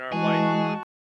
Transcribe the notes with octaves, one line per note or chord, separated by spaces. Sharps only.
E3 G#3 F#4 G#4 D#5 A5